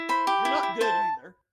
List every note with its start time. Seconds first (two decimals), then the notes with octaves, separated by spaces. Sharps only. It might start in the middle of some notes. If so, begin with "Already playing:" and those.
Already playing: E4
0.09 C5 B5
0.27 G4
0.45 E4
0.63 E4
0.81 C5 A5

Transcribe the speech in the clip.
you're not good either.